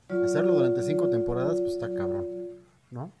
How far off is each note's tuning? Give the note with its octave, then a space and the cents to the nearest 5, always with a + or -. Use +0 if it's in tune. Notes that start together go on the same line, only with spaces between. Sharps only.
F#3 +0 F4 +10 D5 -45